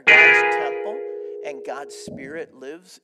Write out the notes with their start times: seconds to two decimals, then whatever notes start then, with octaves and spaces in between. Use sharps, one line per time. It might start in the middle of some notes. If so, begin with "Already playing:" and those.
0.07 F4 G#4 A#4 B4